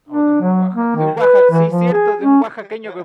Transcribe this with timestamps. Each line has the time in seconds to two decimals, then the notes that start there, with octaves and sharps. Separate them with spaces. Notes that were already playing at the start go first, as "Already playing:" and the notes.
0.09 D4
0.41 F#3
0.74 A#3
0.96 D#3
1.19 B4
1.51 E3
1.70 F3
1.92 G#4
2.22 C#4